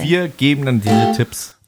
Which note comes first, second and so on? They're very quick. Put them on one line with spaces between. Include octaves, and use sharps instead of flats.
F4 A3 G4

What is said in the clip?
Und wir geben dann diese Tipps.